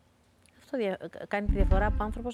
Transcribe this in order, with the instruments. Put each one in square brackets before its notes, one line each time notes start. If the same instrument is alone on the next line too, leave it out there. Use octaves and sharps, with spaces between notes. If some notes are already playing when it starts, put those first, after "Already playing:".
[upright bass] C#4
D4
C4